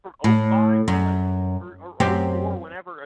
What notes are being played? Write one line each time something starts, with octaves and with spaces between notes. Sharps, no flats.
A2
F#2
F#2 C4 G4